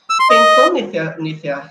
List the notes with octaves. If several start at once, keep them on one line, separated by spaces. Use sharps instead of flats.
E6
C6
D#5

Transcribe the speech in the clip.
Pensando nesse, nesse,